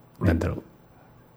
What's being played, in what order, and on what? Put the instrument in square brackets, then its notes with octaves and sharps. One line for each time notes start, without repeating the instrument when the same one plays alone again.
[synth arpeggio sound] F3 F#3 G#3 C#4 D#4 E4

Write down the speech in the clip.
なんだろう